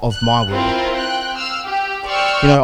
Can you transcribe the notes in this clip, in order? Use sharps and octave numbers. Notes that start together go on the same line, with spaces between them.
F#6
C4 E4 F4 A#4 C5
G5 F#6
F5 E6 F6
G4
C5 D5 G5 C#6 E6 F6